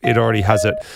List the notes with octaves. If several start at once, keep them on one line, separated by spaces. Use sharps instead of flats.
F5
D#5